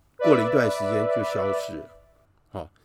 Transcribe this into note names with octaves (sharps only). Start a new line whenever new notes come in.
B4 D5 E5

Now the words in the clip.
过了一段时间就消失了。好。